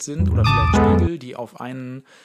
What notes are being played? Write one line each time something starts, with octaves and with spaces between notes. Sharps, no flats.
F2 G3
E2 G#2
G#1 C#3 A5 D6 D#6
B1 E2
G#3 B3 A4
F2 F#3